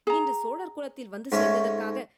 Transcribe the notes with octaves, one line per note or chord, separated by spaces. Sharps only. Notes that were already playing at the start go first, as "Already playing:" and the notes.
G#4 A#5
G#2 A3 C#4